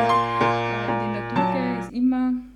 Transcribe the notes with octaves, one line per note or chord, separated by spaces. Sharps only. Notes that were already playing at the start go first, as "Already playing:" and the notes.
Already playing: A#2 A#3
C6
A#2
A#2
F#3 A5